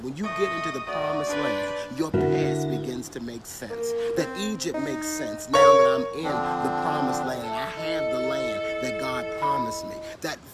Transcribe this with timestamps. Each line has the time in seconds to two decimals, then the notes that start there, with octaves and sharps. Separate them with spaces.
0.24 A3 D#5 C#6
0.87 A3 F#4 D5 D#6
1.27 D4 B4 C5
2.14 D3 E4 F#4 A#4
3.70 A#3
4.17 C4
4.74 D#4
5.54 A#4 C#5 C#6
6.24 D3 F3 C4 D4
7.44 A4 E5 A5
7.77 E4 D#5
9.42 B5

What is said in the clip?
When you get into the promised land, your past begins to make sense. That Egypt makes sense now that I'm in the promised land and I have the land that God promised me. That